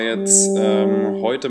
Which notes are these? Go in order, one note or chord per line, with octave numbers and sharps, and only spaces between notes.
G3